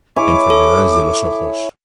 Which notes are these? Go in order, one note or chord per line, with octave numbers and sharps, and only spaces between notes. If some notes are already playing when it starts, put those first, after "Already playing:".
E4 C#5 G#5 D6
A4